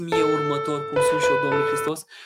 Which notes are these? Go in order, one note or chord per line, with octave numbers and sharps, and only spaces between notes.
A4
B4
B4
A4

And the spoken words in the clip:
mie următor, cum sunt și eu Domnului Hristos